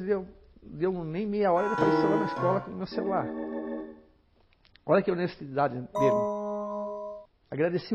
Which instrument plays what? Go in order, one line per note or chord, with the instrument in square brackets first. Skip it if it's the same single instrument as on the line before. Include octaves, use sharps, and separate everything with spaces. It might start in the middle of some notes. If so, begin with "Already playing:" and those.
[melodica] C#4 B4
[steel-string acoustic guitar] D#3 E4
[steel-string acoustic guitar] C3 [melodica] A3 F4
[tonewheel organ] A#3 D#4 G4 C#5 A5
[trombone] G#3 [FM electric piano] D#5 B5 C6